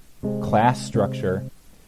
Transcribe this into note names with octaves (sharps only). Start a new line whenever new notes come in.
C3 G#3 C4
C3 G#3 C4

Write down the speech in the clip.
class structure.